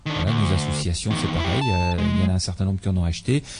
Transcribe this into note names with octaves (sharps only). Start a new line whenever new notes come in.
D#3 D4
D2
E2 D#3
E4 G4
A5
G#3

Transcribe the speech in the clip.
Voilà, nos associations, c'est pareil. il y en a un certain nombre qui en ont acheté.